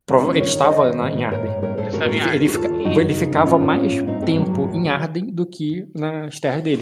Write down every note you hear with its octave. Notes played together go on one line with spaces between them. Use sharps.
D#2 C4 D#4
D#3 C#4 F4
D#2 A#4 C#5
D#3
C#5
D#3 C5 D#5
D#3
A2
A2
A2 A#4 C#5
A2
A2 A#4 C#5
A2 A4 C5
A2 F#4 A#4
A2 F#4 A#4
D#2
D#2
F#4
D#2 F4 A4
D#2
F#2 D#4 F#4
F#2
C#3
F#2 D#4
A2 C#4 F4
A2
A2
A2
A2 C4 D#4
A2 A3 C4
A2 F#3 A#3
A2
D#2
C#3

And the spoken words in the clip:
Ele estava na, em Arden. Ele, ele, ele, fica, ele, ficava mais tempo em Arden do que nas terras dele.